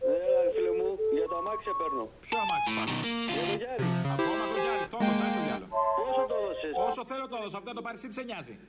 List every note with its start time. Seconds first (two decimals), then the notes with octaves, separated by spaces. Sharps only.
0.01 C5
0.25 C5
0.53 A4
0.98 A4
1.28 C#6
1.65 C#6
2.33 A5
2.50 G#5
2.66 A2
2.88 B2 D#3
3.04 A#3
3.28 D2 F4
3.79 C3 F3
4.04 C#3
4.19 E4 G4 C5
4.54 G4 C5 G#5
5.00 G#3 A#3 G5
5.72 C#5 E5 A5 C6
6.06 G#4 C5 G5 A5
6.28 C5 D#5
6.73 A4 C5 F#5 G5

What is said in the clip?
Έλα, φίλε μου, για το αμάξι σε παίρνω. Ποιο αμάξι πάλι; Για το Γιάρη. Ακόμα το Γιάρη, το έδωσα, το γυάλο. Πόσο Πόσο το έδωσες; Όσο θέλω το έδωσα, αυτό το πάρει τι σε νοιάζει.